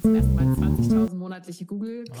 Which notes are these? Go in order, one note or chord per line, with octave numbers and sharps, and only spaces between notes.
A3
C2
C3
D2
A#2
A3